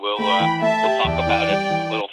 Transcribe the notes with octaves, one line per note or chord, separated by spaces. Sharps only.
A3 G5 B5
E3
A3 E5 A5
G4
E2 D5 G5
E3
G3
E3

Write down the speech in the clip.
we'll uh, we'll talk about it a little